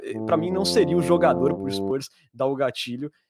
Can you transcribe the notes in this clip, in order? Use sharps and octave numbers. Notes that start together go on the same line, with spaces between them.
A2
F2
G2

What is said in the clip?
para mim não seria o jogador por Spurs dar o gatilho.